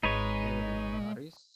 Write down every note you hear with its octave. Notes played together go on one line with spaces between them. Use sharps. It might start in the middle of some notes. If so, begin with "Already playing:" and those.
G#1 G#3 D#4 B4 C#5